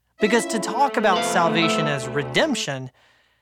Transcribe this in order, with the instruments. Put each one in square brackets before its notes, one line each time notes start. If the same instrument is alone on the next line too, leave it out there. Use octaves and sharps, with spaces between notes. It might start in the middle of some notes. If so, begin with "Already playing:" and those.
[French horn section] C#4 E4 F4 [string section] E5
[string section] A3
[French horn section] C3 F3 B3 [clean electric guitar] B4 F5
[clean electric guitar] E5
[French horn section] D2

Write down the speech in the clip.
Because to talk about salvation as redemption